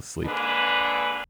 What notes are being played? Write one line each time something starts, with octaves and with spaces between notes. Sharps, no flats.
G#2 D3 A#3 D4 G#4 B4